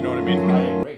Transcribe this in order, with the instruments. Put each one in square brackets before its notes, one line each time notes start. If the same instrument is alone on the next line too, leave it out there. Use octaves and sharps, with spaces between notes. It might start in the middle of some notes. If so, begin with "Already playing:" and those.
Already playing: [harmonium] F#2 D#3 A3 C#4 F4
[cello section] F#3